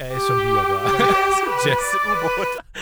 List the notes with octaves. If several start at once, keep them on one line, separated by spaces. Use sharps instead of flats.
G4
G4
B4
D5
B4